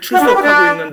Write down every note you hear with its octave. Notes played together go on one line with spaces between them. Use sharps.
F#4
D4
B4
G4
D4